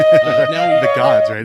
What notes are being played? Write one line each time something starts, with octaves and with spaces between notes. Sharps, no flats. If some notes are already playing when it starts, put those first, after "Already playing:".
Already playing: D#5
F5
D#5
C#5
D#5